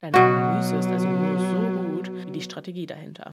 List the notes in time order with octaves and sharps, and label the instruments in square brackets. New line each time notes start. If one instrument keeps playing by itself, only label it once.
[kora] B2 F#4 [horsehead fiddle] F#3